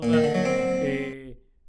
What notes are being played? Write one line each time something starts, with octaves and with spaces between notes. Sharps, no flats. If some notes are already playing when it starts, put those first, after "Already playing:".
A#2
D#3
D3
F#3
C4